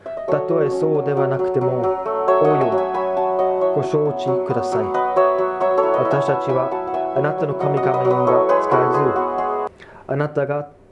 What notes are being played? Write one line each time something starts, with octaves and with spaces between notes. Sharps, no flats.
E5
D#5
F#3 A4 C#5
F#3
C#4
F#3
F#3
F#3
F#3
F#3
A3
F#3 C#5 E5
D#5 F#5
A3
E5 G#5
F#3
E5 G#5
F#3 G#5 B5
F#3 F#5 A5
F#3 D#5 F#5
E4 C#5 E5
F#3
B3
F#3
B3
F#3
B3 B4 D#5
F#3 C#5 E5
F#3
F#3 C#5 E5
A4 C#5
E4
B4 D#5
E4
E5 G#5
E4 F#5 A5
E4 G#5 B5
F#3 F#5 A5
F#5
F#3 E5 G#5
F#3
F#3
F#3 D#5 F#5
D#5 F#5
F#3
B4 D#5
F#3
B4 D#5
E4 A4 C#5
G#3 G#4 B4
E4 F#4 A4
G#3 G#4
B3 F#4
G#3 G#4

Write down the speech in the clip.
たとえそうではなくても王よご承知ください。私たちはあなたの神々には使えずあなたが